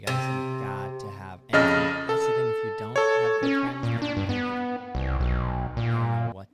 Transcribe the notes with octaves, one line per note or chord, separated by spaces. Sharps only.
C3
F2 C#3 D#5 F6 A6
A4
A4 C#5
C#4
A#2
D4
G2
B3
C2
B1
A#2